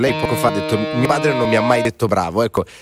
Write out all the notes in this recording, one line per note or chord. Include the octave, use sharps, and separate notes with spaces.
D#4 A#4